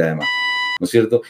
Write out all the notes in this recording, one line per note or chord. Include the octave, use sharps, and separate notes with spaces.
B5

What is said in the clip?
además. ¿no es cierto?